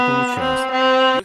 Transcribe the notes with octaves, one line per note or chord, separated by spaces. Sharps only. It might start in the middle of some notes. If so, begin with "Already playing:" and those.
Already playing: B3
C4
C4